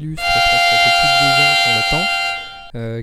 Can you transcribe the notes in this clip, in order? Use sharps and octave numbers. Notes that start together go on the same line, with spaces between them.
F5 G5